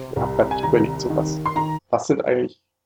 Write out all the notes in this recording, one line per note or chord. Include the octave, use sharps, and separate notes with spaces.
C2
G#5
D#2 A#5
D#3
C6
D#3 A#5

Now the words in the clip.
ich habe gerade echt überlegt, so was, was sind eigentlich